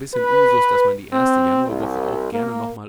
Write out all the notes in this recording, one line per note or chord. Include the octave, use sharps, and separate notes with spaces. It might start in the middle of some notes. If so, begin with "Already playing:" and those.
B4
C4
C2
A#3